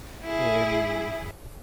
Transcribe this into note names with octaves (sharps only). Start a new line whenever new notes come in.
E4 G#4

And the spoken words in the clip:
Em,